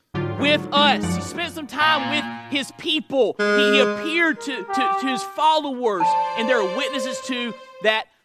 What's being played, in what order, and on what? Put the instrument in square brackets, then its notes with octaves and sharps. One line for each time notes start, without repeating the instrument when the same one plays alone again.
[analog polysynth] G#2 D3 F#3 F4 G4
G#2 D3 F#3
G#3 D#4
F#2 F3 D5 F#5
[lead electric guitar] A#2
[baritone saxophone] G#3
[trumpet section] A#4
G4
[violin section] C5 D5 [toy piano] A5
[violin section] C5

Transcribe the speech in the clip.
with us, he spent some time with his people. He, he appeared to, to, to his followers, and there are witnesses to that